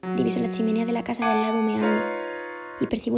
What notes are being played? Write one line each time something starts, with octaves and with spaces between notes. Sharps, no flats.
F#3
F#5 A5 D6 G#6 D7 D#7
D#4 F4 B4 C#5 F5 A#5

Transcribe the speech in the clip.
diviso la chimenea de la casa del lado humeando y percibo